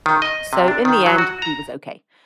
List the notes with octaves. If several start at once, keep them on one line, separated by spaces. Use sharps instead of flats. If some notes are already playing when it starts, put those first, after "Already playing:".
D#3
D#5
C3
D4
D#3
F#3
F#4
A#5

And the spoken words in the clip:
So in the end he was okay.